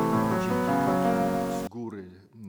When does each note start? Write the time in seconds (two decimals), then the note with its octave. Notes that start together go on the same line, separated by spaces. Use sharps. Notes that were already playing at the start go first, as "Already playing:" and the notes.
Already playing: C3 E3 A3
0.13 A2
0.31 F#3
0.50 B3
0.68 C#3
0.87 F#3
1.05 A#3